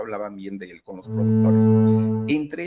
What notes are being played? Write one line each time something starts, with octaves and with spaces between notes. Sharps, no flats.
A2 A3